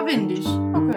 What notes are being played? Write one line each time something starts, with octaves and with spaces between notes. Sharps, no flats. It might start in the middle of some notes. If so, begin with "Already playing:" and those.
Already playing: A4
D#3
G2
D#3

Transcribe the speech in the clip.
Aber windig. Okay.